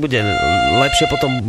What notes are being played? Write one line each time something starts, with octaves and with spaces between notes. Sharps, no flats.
F5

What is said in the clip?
bude lepšie potom